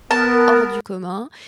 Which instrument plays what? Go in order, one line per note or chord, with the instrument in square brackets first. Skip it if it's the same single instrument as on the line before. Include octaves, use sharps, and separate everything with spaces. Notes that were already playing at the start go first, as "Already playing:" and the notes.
[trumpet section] B3 [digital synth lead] A#4 [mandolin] A5